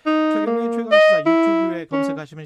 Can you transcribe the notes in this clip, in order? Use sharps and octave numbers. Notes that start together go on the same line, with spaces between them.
D#4
A#3
D#5
E4
C#4